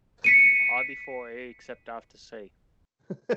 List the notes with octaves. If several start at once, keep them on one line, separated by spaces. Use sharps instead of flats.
B6 C#7 D#7